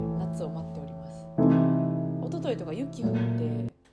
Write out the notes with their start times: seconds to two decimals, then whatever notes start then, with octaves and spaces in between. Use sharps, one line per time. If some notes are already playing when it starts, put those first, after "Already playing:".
Already playing: A2 E3 A3
1.38 C3 E3 A3 C4 D#4
3.02 A#2 F#3 A3